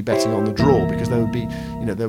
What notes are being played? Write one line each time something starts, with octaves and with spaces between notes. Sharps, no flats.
E4 G4 C5 C#5 E5
G1 C2 E3 A#3 E5 A#5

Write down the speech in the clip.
betting on the draw because there would be, you know, there,